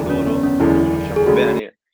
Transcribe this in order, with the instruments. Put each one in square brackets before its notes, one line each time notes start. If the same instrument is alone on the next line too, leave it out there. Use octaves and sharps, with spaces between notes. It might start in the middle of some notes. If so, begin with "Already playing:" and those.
Already playing: [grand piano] F#1 E2 D3 G#3 D4
[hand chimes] C#4
B3
C#4
[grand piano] F#1 E2 D3 G#3 D4 [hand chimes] E4
[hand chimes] G#4
[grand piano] D2 D3 G#3 C#4 [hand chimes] F#4